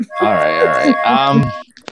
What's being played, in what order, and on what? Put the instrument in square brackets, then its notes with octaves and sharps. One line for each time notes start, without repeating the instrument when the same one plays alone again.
[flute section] D#5 F5 C#6 G#6